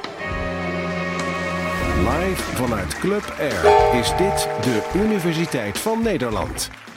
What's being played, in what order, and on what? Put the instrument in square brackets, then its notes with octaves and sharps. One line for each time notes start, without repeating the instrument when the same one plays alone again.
[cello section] F2 F#4 C#5 D#5
[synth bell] G#4 A#4 D#5 F#5 G5 A5